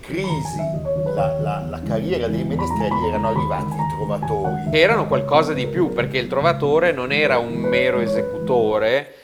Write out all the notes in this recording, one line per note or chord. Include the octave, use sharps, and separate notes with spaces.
D#3 F#3
B5
D#2 A#5
G#5
D#3 F#3
E5
D#2 D#5
C#5
D#3 F#3 C#5
B4
D#2 C#5
D#3 F#3
E2
C#3 E3 G#3
E2
C#3 E3 G#3
E2
B5
C#3 E3 G#3 A#5
G#5
E2 B5
A#5
C#3 E3 G#3 A#5
A#5
D#2 B5
D#3 G#3
G#5
D#2 A#5
D#3 G#3
D#2 G#5
D#3 G#3 F#5
D#2 E5
D#3 G#3 D#5
C#2 C#5
B2 F#3
C#2 B4
A#4
B2 F#3 G#4
A#4
C#2 G#4
B2 F#3
C#2
B2 F#3
F#2
E3 G#3
B4
F#2 A#4
E3 G#3
B4
F#2 C#5
E3 G#3
C#5
F#2 B4
E3 G#3
F#2